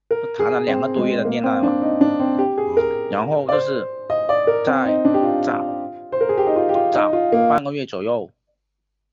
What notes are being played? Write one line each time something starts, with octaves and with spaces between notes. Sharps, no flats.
A#4
G#4
C4
G#3
A#3
C4
D4
D#4
D4
C4
G4
G#4
A#4
D5
C5
D#5
D5
A#4
C4
D#4
D4
G4
F4
C5
A#4
G#4
G4
D#4
F4
G4
F4
D#4
F4
A#3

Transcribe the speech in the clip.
都谈了两个多月的恋爱嘛。嗯然后就是在早早半个月左右，